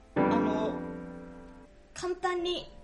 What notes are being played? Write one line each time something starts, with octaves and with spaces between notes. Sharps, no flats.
F2 D3 G3 B3 D4